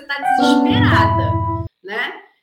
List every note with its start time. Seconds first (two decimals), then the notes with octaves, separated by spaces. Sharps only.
0.23 F#5 G5
0.38 B3 C#4 D4 F6
0.70 F2 G#2 B2
0.92 E4 B5